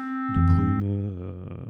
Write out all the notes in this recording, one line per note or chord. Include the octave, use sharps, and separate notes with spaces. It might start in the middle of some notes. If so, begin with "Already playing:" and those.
Already playing: C4
F2 E3 A3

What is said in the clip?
de brume euh,